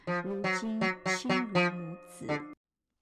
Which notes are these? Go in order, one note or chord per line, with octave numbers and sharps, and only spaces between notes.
F3
F#3
F#3
F#3
F#3
F3
D3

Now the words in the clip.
如今亲如母子。